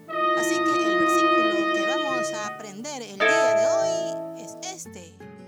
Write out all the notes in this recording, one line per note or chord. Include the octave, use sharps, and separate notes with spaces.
E4 F4 D#5
E4 A4 D#5